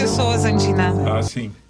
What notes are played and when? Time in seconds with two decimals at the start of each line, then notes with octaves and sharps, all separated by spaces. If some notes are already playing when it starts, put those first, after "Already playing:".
Already playing: G2 D3 G3
0.10 G1
0.34 D3
0.55 G3